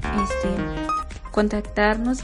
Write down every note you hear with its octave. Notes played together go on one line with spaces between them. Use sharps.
D2
C#6
C5
F3
D#3
D#4
D#6